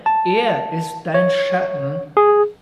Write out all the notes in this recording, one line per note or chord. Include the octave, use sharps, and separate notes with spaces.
A5
C#5
G#4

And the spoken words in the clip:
er ist dein Schatten